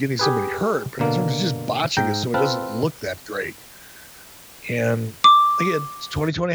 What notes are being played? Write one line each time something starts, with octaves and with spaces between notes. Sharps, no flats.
G4 G#4 B4
B2 D3 A#3
G#2 G5 A#5
C4 F4 A4 B4
D6